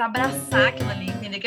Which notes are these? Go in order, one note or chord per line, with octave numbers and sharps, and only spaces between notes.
C3
C#3
C3
B2
A#2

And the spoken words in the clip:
abraçar aquilo ali, entender que